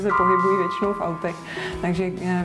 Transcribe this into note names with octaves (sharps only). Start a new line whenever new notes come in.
B5 C6 D6 D#6 F6 B6
F#4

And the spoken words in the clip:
se pohybují většinou v autech. Takže e,